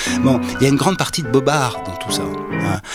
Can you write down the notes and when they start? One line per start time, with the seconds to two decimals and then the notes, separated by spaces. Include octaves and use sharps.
0.06 F#2 B3 D#7
0.55 D#6 F6 F#6
1.24 C4 A4
1.74 E5 F#5 B5
2.07 D3 G3 G#3 C6
2.50 G#2 C#3 E3 A#4 A#6 D7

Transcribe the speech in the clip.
Bon, il y a une grande partie de bobard dans tout ça. Hein.